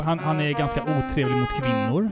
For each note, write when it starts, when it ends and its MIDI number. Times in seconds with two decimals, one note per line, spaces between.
0.17 0.42 54
0.53 0.83 58
0.86 1.15 60
1.23 1.59 68
1.61 1.88 60